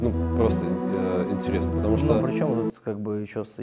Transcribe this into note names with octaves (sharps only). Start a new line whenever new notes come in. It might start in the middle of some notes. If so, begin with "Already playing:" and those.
Already playing: E2
B3
F#3
B3
F#3
B3
E2
E3
E3
A3
E3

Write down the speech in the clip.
Ну, просто э, интересно, потому что... Ну, причем тут как бы чувство.